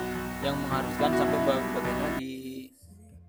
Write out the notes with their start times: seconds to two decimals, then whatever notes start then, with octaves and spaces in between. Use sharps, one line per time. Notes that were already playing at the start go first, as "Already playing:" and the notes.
Already playing: B1 F#4
0.15 B1
0.43 B1
0.71 B1
0.99 B2 E4
1.13 F#4
1.24 B1 E4
1.55 G3
1.85 B1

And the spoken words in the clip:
yang mengharuskan sampai babena di